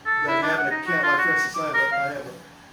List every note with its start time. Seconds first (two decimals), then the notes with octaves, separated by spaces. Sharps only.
0.06 A4
0.28 E4
0.43 D4
0.57 F#5
0.71 D#4
0.87 F#4
1.03 F4
1.18 F#4
1.55 D6
1.74 A#4
1.92 F5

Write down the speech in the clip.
that have an account, like for instance, I have a, I have a,